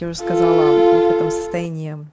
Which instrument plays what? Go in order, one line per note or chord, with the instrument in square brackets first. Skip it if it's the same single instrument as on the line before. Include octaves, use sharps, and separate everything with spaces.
[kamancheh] F4 A4